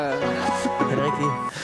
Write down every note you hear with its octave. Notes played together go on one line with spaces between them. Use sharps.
B4
F#2 F#3 B3 C#5
G#5
B5
B2 G#3 B3 C#6
B5
C#6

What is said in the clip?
er det rigtigt?